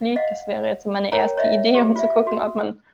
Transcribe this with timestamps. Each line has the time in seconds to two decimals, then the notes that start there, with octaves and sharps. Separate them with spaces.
0.16 D#5 F5 F#5
1.12 A#4 C#5 G5 G#5 A#5
1.37 C#5 D#5 E5
1.75 G4 G#4
1.96 F4 E5
2.27 F#4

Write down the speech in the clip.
liegt. Das wäre jetzt meine erste Idee, um zu gucken, ob man